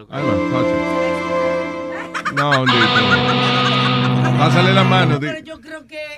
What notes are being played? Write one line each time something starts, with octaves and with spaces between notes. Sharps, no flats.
F2 D4 E4 C5
C2 B3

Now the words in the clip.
Alma, touch him. Se va a excitar. No, hondito. no. No, pero... Pásale la mano, Pero yo creo que,